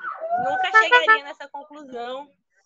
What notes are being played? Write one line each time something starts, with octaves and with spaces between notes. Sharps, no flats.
A4
B4
A4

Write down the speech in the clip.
nunca chegaria nessa conclusão.